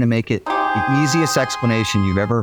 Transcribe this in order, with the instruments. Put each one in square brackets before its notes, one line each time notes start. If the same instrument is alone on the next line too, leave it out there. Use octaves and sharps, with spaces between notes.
[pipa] D#4 G4 [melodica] G#4 C5
[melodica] G#4 C6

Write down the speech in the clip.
to make it the easiest explanation you've ever